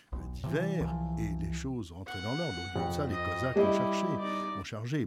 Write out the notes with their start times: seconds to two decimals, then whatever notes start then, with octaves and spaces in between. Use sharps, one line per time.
0.12 B1
0.44 C3 E3
0.81 C2 E3 F3
2.07 F#5
2.76 F2
3.10 D#5
3.56 G3 E4 G4 D#5
4.18 D#4 D5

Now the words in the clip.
euh, d'hiver et les choses rentraient dans l'ordre. Au lieu de ça, les Cosaques ont cherché, ont chargé.